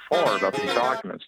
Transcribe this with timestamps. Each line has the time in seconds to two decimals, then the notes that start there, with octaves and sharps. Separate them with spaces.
0.12 G3 A3
0.25 A3 C4
0.53 C3 G#4
0.66 C4 F4 A#4
0.83 A3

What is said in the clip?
far about these documents.